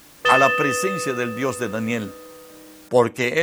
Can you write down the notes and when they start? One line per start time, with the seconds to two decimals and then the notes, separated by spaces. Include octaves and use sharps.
0.25 B4 D#6 A6 E7 G7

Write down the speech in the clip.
a la presencia del Dios de Daniel, porque